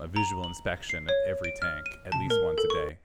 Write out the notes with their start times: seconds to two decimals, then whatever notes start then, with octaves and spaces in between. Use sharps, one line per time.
0.16 A#5
0.44 F#7
0.89 C7
1.09 C#5
1.44 D7
1.62 F6
1.86 D#7
2.12 A5
2.30 A#4
2.58 A4
2.70 C#6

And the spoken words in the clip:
a visual inspection of every tank at least once a day.